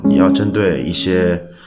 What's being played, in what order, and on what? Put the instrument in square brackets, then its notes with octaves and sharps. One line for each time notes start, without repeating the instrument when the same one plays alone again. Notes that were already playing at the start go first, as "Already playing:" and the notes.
[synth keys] G#3 C#4